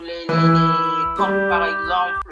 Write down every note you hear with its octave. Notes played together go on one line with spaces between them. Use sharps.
E3 E4
G3 G4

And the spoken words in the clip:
les, les, les quand par exemple